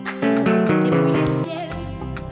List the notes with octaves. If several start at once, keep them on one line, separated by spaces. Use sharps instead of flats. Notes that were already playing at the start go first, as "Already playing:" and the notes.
A3 C#4
F#3 A3
D#3 F#3
C#3 E3
C3 D#3